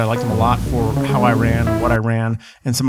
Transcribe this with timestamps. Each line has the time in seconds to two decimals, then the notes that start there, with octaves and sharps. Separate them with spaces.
0.16 B3
0.31 F#2
0.45 A1
0.66 D2
0.79 C#3
0.97 C#3
1.09 G#3
1.25 C3
1.41 D#2
1.54 E2
1.67 E4
1.81 A#1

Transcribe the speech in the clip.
I liked them a lot for how I ran and what I ran, and some